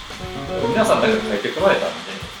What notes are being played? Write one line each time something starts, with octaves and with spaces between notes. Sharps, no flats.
F#3
C#3
F#3
A#4
C3
F3
A3
F#4